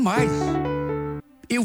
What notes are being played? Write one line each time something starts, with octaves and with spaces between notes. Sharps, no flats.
D2 D3 A4
F#4
E4
F#4
B4
A4